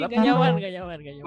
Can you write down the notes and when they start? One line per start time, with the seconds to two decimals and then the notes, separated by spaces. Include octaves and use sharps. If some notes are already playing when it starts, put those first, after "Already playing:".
0.16 A3
0.25 C#4
0.34 E3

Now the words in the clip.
Itu nyaman, gak nyaman, gak nyaman.